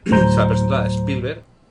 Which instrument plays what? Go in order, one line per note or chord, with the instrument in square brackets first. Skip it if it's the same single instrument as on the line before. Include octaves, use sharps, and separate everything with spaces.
[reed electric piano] D2 A2 F#3 C5 A#5 G6